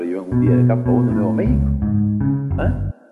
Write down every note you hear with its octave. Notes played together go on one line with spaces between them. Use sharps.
B2
B2
B2
A2
C#2
G#2
C#3
F#1
G1